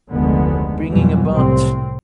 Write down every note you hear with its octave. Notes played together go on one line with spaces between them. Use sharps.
F1 D2 D3 D#3 G#3 B3
F2 B2 E3 F#3 G3
C2 A2 C3 C4